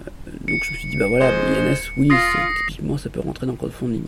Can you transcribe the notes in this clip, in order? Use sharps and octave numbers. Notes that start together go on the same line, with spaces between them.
C#7
F2 G#3 C5
F4 D#6 A#6 C7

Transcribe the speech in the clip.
donc, je me suis dit, bah voilà, INS, oui, typiquement, ça peut rentrer dans le crowdfunding.